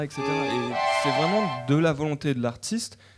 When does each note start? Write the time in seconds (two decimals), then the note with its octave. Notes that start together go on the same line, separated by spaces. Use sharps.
0.15 C#4 G#4 A5 D6
0.71 D5 E5 F#5 G5 A5 C6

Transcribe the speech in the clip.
etc. Et c'est vraiment de la volonté de l'artiste